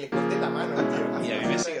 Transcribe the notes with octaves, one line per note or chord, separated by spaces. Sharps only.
C#3 F3 A#3
B2 G#3 C#4 E4
D#3 F#3 A#3 D4 F4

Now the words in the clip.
le corten la mano, tío. y a mí me sigue